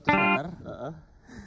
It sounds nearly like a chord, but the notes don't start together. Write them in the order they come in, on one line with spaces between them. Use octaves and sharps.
D4 G3 F4